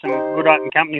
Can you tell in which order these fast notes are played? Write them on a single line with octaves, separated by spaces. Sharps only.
G4 C5 D#4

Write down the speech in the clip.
some good open company